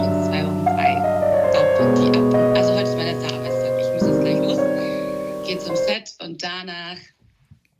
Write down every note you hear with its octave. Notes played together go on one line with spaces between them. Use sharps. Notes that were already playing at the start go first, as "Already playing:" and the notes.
Already playing: G2 D3 F#3 E5
F5
F5
D#5
D5
C#5
C5
C#5
B2 G#3 B3
D#5
C5
D#3 G3 C4
C#5
C5